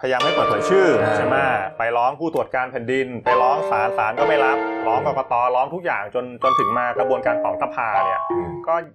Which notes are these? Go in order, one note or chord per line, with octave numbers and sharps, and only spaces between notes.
D3 D#3 F3 D5
G3 A5 C6
A2 A4 A#4 F5
C#6 D6 C#7
G#4 C5 G5
D4 D#5
E5 G5 G#5 C6 C#6
F4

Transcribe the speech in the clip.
พยายามให้เปิดเผยชื่ออ่าใช่ไหมไปร้องผู้ตรวจการแผ่นดิน ไปร้องศาลศาลก็ไม่รับ ร้องอืกมกตร้องทุกอย่างจนจนถึงมากระบวนการของสภาเนี่ยอืมก็